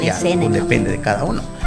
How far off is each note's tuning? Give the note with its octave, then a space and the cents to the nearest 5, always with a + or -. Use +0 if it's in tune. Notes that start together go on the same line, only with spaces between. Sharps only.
F3 -25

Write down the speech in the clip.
Ya, cena, Depende de cada uno.